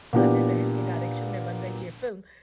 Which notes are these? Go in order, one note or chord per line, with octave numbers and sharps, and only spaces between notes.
A#2 E3 B3 D4 G4